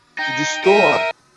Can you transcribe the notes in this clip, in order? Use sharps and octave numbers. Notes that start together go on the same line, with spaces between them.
D#4 G5
A#4 E5 D#7